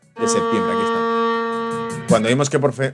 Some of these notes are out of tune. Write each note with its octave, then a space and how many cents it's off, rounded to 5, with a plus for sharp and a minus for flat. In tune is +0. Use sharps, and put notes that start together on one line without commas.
A#3 -25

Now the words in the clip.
de septiembre, aquí están. Cuando vimos que por,